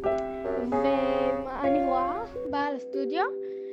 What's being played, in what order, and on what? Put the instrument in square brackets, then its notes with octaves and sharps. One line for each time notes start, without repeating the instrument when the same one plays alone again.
[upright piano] G4 E5
[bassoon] F#2
[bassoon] C#3 [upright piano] G#4
[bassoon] F4 [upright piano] C#5